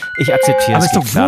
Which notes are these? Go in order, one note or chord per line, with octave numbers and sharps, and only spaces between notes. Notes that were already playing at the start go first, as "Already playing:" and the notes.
F#6
C7
C5
G#5
G6
F#5
G5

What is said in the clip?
ich akzeptiere Aber es. ist doch klar.